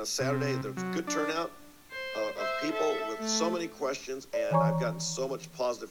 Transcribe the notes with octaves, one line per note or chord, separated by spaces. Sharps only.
C3
F#3
D4
C5
C5 E5
A4 E5
A3
D5
D#3 E3 C#5 G#5 A#5 C#6